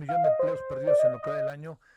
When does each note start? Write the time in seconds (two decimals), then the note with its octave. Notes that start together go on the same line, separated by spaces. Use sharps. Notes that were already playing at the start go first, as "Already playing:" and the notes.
0.09 F5
0.24 D#5
0.39 C5
0.87 D5
0.99 D#5
1.11 D#5
1.23 D#5
1.35 D#5